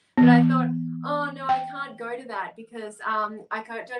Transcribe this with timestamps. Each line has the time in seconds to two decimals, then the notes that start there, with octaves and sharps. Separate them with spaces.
0.17 E3 B3
1.49 G5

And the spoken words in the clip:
but I thought, oh no, I can't go to that because um, I can't, don't